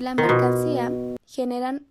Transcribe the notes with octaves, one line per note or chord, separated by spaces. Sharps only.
D#3
F3
B2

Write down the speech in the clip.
la mercancía generan